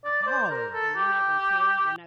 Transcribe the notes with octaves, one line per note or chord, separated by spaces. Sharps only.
D5
D5
C5
A#4
A4
G4